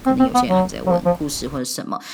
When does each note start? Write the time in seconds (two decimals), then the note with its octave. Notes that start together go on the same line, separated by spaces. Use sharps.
0.06 C4
0.20 C4
0.35 B3
0.49 F#3
0.86 F#3
0.90 F3
1.05 F3